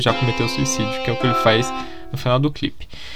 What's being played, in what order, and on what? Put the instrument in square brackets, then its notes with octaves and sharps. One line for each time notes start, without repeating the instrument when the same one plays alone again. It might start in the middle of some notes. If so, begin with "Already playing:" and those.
[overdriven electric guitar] C4 [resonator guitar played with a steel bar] F4 G#4 B4
[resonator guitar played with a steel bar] E4 F#4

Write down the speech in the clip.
já cometeu suicídio, que é o que ele faz no final do clipe.